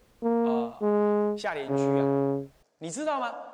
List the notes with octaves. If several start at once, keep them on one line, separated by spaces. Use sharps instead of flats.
A#3
G#3
C#3